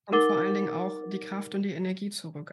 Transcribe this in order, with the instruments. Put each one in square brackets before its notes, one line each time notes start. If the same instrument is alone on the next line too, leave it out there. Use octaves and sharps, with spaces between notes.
[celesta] D#4 A#4 F#5 D6 A6 G7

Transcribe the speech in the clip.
Kommt vor allen Dingen auch die Kraft und die Energie zurück.